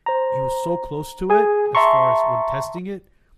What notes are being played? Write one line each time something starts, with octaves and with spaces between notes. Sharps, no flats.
C5 A#5
G#4 G#5
E5 A5 A#5 C6 C#6